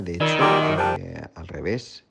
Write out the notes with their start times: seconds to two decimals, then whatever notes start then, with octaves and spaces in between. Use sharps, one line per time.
0.21 D#3 F4 A#4 D5
0.40 A#2 F#3 G3 A#4 C6 D6
0.61 F#2
0.78 D#3 F3 G3 C5 A5